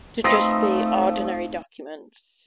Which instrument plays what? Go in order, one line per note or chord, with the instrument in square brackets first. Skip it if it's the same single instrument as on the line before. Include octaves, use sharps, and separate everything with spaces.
[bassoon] F3 [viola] A3 [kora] C4 D#4 B4 [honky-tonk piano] D#6 E6 A#6